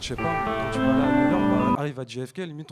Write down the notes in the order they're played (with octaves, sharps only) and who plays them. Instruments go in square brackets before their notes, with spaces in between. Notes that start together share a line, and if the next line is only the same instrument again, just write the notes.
[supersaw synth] A2 [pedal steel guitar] G4
[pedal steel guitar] A3
C4
D4
G3
B3